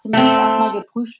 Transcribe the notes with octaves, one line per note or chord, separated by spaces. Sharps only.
A3 C4